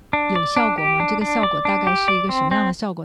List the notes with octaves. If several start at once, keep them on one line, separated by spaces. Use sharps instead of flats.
D4
D5
D4
G4
D4
D4
D5
D4
G4
D5
C4
C4